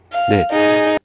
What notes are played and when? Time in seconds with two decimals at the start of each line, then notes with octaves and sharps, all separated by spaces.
0.12 F5
0.52 D#4 G#4